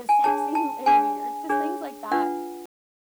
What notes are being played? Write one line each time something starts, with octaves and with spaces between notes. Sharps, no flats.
G#5
D4 G#4 C#5 A5
A5
D4 G#4 C#5 G#5
D4 G#4 C#5
D4 F4 B4 F#5